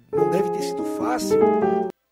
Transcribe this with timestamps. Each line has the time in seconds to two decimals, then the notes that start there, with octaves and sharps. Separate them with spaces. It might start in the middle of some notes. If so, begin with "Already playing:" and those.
0.13 A4
0.17 F3 G#4
0.38 F3
0.59 C#4
0.79 D#4
1.00 D#4
1.21 G3
1.31 A4
1.41 A3 G#4
1.62 F#3 G4